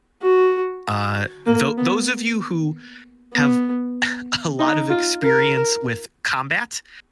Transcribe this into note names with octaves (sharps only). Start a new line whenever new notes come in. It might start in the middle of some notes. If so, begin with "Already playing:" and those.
F#4
A#3
B3
B3
D#4
F4
A#4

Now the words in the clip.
Uh, th- those of you who have a lot of experience with combat